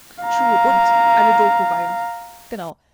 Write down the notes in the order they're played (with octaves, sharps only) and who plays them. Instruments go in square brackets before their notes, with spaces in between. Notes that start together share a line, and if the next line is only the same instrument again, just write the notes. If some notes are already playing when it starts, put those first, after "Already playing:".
[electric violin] F5 A#5